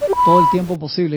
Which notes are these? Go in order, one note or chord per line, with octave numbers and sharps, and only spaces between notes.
D5
G4
B5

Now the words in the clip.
todo el tiempo posible.